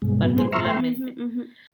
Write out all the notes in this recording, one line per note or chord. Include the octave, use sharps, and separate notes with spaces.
G2 B2 G#3
A2 F#3 B3
B3 G#4 C5
E5 A#5 C6 C#6 E6 F6
A3 G5 C6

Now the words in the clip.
particularmente.